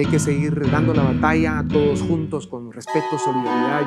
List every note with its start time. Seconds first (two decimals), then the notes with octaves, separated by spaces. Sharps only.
0.04 G#1 E2
0.64 D#1 D2 A#2 C4
0.94 D#2 G#2 D#3 B3
1.70 A#1 G2 D#3 F#3
2.87 F#4 D#5 G#5 A5 B5
3.46 B3 D#4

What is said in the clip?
hay que seguir dando la batalla todos juntos con respeto, solidaridad